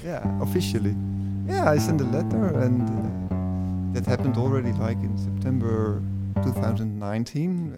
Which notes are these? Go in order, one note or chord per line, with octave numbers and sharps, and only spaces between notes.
G2
A2
G2
A2
F#2
G2
A2
A2
G2
F#2
F#2
G2
G2
A2
A2
G2
G2
G2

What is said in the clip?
Yeah, officially. Yeah, I sent a letter, and uh, that happened already like in September 2019,